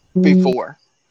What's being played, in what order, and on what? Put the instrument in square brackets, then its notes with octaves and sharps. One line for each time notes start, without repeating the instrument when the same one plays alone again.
[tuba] F#3